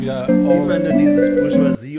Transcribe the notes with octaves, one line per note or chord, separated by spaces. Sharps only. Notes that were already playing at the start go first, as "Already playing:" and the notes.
Already playing: G3 A#3
F#3 A#3 D4 C5
C5
C#5
G3 B3 D4 E5
D5
B4
C5
B4
F3 A3 C4 C#5